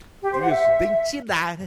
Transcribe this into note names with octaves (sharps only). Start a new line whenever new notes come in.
G4
C5
F#5
E5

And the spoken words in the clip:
Isso, dentina.